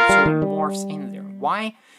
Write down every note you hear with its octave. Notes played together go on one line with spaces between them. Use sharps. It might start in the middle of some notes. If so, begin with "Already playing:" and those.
Already playing: F4 A#4 F5
G3
D#3
G3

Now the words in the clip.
It sort of morphs in there. Why?